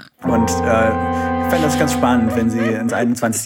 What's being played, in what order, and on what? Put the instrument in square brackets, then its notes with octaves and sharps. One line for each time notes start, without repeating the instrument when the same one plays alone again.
[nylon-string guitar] F2 A#4 [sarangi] B3 [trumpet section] C5 G5